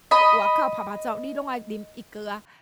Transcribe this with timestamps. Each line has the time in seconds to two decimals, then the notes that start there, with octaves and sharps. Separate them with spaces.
0.11 D#5 B5